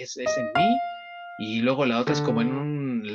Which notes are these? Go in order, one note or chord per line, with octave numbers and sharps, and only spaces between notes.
D#5
F5
D3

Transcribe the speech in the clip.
es, es en mi, y luego la otra es como en un